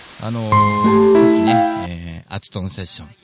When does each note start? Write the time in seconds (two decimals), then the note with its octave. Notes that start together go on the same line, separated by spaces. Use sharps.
0.52 G#2 C6
0.84 A3 G4 A5
1.15 E4
1.47 F5 G5